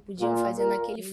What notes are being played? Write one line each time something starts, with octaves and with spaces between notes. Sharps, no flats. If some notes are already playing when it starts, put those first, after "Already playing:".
A#2
A#4